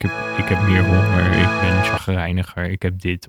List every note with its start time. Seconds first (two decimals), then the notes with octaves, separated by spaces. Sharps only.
0.03 A2 E3 G#5
1.31 G#5